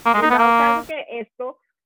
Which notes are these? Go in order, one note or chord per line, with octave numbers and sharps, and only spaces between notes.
A#3
G#3
D#4
B3
A#3